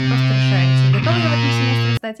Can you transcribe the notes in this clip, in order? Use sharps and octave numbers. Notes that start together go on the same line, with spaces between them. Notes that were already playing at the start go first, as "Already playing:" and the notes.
Already playing: C3
A#2